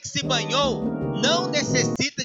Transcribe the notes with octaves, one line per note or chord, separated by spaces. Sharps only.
D#3 G3 B3 D4 C#5 D#5
G3 A3 B3 D#4
A3 A#3 C4 C#4 A#4
C#3 G4
A3 B3 C#4 D#4 B4
A#2 D#3 A#3 C4 F#4 D#5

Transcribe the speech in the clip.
que se banhou não necessita